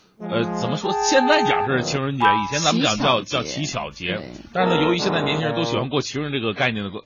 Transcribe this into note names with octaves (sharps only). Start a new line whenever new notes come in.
F3 G#3
G#4 G5 A5
D#2 A#2 D#3 F3 F#3 B3
G#5 B5 D6 E6 G6
B1 E2 A3 A4 A#4
C2 F#2 A#2 D3 D#3 G#3
A#2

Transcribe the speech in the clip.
呃，怎么说？现在讲是情人节，以前咱们讲叫叫乞巧节。但是呢，由于现在年轻人都喜欢过情人这个概念的